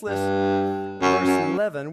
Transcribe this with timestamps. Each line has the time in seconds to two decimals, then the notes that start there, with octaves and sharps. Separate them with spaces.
0.07 G2
1.01 F#2
1.25 F#2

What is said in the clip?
list, verse 11,